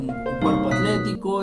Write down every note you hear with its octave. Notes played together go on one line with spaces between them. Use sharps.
F5
C5
C2 F#2 F#3 D#4 F5 C#6
B2 D#6 F#6 B6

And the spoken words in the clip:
un cuerpo atlético,